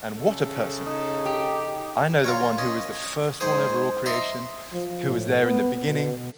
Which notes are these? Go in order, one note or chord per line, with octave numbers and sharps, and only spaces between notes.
C#3 A4
D#4
G4
F4 A#4 C#5
C#4 D#5
G#2 G#4 C5 D#6
D#5 E5 A#5 C6
F3
A2
B3
B2